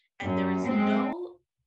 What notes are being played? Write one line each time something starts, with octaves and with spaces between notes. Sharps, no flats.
F#2
G#3 C4